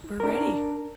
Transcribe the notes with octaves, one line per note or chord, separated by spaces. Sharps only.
D4 A#4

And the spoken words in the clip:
We're ready.